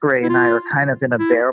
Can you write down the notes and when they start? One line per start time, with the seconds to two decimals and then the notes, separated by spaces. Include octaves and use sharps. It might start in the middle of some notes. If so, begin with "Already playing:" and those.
0.23 E4
0.29 F4
1.19 E4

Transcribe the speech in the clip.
for Ray and I, are kind of in a bear